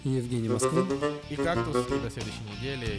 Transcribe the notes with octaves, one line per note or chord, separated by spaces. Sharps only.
B2
C3
C3
C#3
D3
C#3
A#2
B2
C#3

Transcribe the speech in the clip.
И Евгений Москвин. И Кактус. И до следующей недели.